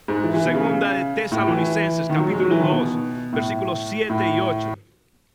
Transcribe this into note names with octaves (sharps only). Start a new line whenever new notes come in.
G#2
E3
E3
B2
C#3
A2
E3
D#3
F#3
G#3
F#3
E3
D#3
B2
A2
A2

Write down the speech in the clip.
Segunda de Tesalonicenses capítulo 2, versículos 7 y 8.